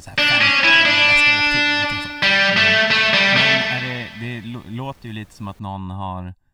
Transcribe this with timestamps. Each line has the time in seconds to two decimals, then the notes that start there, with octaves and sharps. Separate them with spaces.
0.18 D4
0.41 C#4
0.64 E4
0.85 D4
2.23 G3
2.57 A3
2.91 A3
3.13 G3
3.37 A3